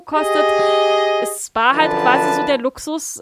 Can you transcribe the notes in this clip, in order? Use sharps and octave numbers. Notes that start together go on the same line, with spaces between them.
G4 G#4 D#5
F#2 D3 F3 B4 A5